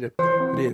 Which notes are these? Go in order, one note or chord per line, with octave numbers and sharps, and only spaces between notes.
E3 C5
C4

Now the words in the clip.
det, for det,